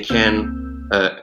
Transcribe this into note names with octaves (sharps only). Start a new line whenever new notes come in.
C#2 A#3 C4 E6 G6